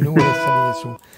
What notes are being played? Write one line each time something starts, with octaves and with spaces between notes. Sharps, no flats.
E4 B4